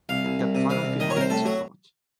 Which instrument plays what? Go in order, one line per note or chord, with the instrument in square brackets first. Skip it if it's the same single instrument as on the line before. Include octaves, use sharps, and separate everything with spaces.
[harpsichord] C2 F5
C2
C2
C3
C3 F5
C2
D#3 D#5
C#5
C2 A#4
C5
A2 A4
F#3 F#4